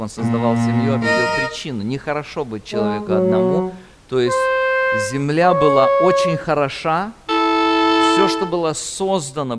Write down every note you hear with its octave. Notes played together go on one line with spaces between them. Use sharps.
A#2
A#4 D#5
G#3
F#3
C5
C#5
E4 A4